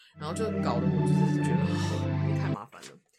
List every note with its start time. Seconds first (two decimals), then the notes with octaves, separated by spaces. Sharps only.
0.12 F#2 D#3 G3 E5
0.66 F#2 D3 F#3 A5
1.19 G2 D3 F3 A5
1.72 G2 D3 G3 C4 E4